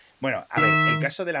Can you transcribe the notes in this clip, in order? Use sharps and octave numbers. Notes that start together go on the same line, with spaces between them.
D#3 E5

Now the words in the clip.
Bueno, a ver, el caso,